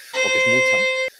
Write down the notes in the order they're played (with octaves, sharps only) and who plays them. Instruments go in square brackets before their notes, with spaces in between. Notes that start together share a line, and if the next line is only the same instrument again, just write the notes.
[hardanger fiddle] C5